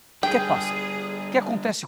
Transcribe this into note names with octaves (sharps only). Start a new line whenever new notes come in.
D3 G3 G#4 G5